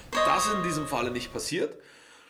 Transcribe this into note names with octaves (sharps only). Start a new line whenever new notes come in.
C5 C#5 D#5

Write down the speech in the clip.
Das ist in diesem Falle nicht passiert.